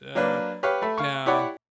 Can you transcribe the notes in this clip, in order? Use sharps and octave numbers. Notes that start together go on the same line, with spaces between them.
F#3 A#3 D4 B4
G4 B4 C#5 F5 B5
A3 E5 B5
F5 C#6
E4 G4 C#5 D5 F#5 B5